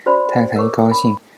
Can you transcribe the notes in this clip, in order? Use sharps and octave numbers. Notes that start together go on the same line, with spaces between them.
F#4 C5 D5 B5
A#4 C#5 C#6 D6
B5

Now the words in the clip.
太太一高兴，